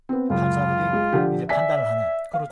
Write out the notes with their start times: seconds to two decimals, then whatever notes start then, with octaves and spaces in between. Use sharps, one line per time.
0.09 B3 C4
0.30 C#2 F#2 F4
0.93 G#3
1.12 D3 F3 G4
1.49 D5 E5 G#5 B6
2.33 F5